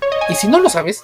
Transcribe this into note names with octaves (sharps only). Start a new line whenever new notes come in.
C#5
D#5
G#5